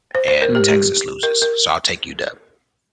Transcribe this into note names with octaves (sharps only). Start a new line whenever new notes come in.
C5
C5
A#4
G4
G4
A#4
A#4